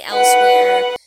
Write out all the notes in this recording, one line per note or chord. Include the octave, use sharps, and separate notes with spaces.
B4 F#5